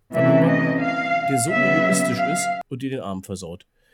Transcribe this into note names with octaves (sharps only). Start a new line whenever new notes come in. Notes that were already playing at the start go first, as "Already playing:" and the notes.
C3 E3 A3 C#4 E5
D#5
F5
C#3 F#3 B3 E5
F5